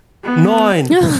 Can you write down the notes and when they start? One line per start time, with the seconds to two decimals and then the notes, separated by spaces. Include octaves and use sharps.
0.24 B3